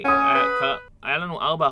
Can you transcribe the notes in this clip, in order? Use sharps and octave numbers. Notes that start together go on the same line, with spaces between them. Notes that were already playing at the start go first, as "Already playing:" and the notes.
C#4 F#5 D#6
B4